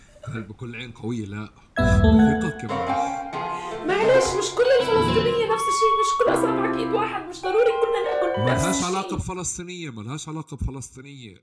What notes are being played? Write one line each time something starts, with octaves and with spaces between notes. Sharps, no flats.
A#1 G2 B3 E5 G#6
D#2
A3
F#5 G#6
B3 C4 A#4 C#5 F5
C#4 F5 G5
F3 B3 F4 G#4
A3
C3 G#4 D#5
F4 F#4 G#4 A#4 B4
F#5
C3 E4
E2 A#2 D3
F#3 C4 B4 C5
C#6
C3 C4 E4 F4 G4
G5
A#4 C6
C5 D5 F#5
B5
C#4 E5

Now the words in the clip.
هل بكل عين قوية. لا. بثقة كمان. معلش مش كل الفلسطينية نفس الشيء مش كل أصابعك إيد واحد مش ضروري كلنا نأكل نفس ما لهاش علاقة بفلسطينية ما لهاش علاقة بفلسطينية.